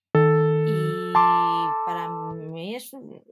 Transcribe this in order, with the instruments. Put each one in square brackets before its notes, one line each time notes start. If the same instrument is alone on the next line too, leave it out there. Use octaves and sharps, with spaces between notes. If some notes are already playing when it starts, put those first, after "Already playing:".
[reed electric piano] D#3 [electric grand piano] A4
[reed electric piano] A5 C6 D6